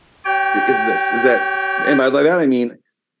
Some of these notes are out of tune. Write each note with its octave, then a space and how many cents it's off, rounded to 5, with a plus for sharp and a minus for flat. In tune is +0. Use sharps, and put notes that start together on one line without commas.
G4 -40 C#5 +15 G5 +0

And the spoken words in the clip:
is this: is that, and by that I mean,